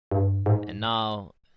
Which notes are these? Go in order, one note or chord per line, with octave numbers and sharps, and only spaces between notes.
G2
G#2